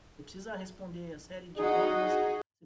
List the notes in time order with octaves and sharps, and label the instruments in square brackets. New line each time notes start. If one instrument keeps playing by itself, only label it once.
[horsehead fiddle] D#4 F#4 [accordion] G#4